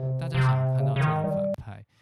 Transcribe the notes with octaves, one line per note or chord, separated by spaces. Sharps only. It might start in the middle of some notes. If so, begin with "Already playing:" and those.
Already playing: C3
C3
C#3
C#3
D#3
G3